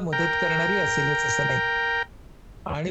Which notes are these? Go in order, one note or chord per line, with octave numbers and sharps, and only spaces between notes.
A#4 G5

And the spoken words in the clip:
मदत करणारी असेलच असं नाही. आणि